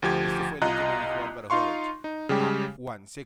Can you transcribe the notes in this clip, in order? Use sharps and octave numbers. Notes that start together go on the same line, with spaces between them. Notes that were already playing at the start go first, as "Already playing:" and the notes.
D2 F3 G4 G#6
C2 F4 D#5 A#5 F#6
D#4 F4 F5 C6 C#6
D#4
C#3 G3 G#3 G4